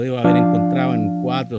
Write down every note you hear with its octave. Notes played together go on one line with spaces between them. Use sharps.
F3 D4 F5